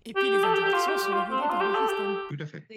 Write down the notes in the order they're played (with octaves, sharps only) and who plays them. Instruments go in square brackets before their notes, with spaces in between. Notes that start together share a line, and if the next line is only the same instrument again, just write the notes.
[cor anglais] G4
A4
G4
G4
F4
G4
G4
F4
C4
D4
F4
G4
A4
G4